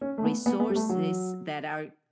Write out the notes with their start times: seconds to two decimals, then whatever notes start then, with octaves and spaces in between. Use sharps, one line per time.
0.01 C#4
0.18 A3
0.24 B3
0.46 B3
0.60 B3
0.70 G3
0.75 A3
0.89 F#3